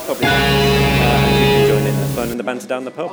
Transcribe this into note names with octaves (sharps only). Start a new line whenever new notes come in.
F1 C2 C#3 G#4 F5 G#5 F#6